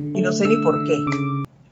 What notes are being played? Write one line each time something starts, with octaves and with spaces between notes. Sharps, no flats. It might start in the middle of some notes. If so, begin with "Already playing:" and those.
Already playing: D3
A3
D3 E6
D3
C#3 D6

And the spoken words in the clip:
y no sé ni por qué.